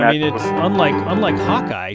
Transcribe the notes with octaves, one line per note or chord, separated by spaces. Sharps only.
G#2 B3
D#3 G3
G#2
D#3 G3
G#3
G2 A3
D3 F3
G2 G#3
G3
D3 F3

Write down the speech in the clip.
I mean, it's unlike unlike Hawkeye.